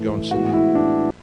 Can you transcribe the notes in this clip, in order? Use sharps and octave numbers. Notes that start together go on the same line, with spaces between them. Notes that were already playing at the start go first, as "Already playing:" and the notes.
Already playing: A2 E3 A3
A2 E3 G#3 B3 F#4
E4
D4